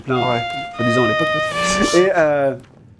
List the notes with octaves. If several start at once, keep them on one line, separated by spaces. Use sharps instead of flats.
F5
D#5
D5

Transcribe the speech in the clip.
plein, Ouais. soi-disant à l'époque, tu vois. Et